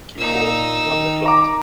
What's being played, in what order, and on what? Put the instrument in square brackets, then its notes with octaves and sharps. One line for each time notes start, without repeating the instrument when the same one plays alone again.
[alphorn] A#2 [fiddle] D#4 E6
[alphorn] D#3
[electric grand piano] A#5 D6